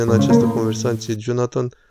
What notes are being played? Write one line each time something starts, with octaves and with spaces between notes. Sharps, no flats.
G#2
C#3
A#3
A2